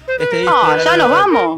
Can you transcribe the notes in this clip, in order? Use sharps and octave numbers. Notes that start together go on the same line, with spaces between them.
C5
B4
A#4
B4
A#4